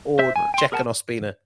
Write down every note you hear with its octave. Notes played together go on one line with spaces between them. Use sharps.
C5 E5
G#5
G5 C6
G#4 A#4 F#5 G#5 A5